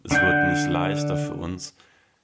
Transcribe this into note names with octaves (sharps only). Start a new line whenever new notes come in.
D3 D4 F#5 G6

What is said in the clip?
es wird nicht leichter für uns,